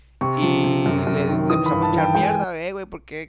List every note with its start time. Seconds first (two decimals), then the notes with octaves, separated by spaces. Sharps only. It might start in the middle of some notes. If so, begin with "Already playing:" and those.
0.21 C3 C#6
0.42 F3
0.64 C3
0.86 F#2
1.07 F#2
1.29 D#3
1.50 E3 D#6
1.66 B5
1.72 G2
1.82 A5
1.93 E3 G5
2.15 G#3 G5
2.23 G#5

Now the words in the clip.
Y le, le empezamos a echar mierda, eh, güey, ¿por qué?